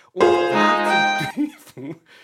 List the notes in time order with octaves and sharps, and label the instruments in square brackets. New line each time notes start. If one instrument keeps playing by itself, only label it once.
[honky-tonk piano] F4 G#4 C5
[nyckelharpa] G#3 D#4
G5